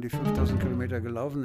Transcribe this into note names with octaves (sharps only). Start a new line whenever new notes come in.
D3
G#3
E2
G2
F#2